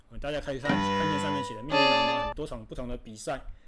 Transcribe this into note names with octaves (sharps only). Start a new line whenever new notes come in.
G2 B4 A#6
C#4 G#4 D5 A5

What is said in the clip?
大家可以看看见上面写的密密麻麻很多场不同的比赛，